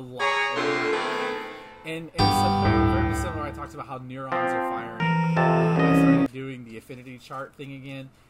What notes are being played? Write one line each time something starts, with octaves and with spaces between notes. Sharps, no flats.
G#4 C#5 A#5
A#2 D3 A3 F4 G4 C6
D#3 A3 B3 C4 G#4 B4
G2 D3 B3 G4
D2 A2
F3 C4
E3 F3 A#4
F2 C3 A5
C2 C#4 D#5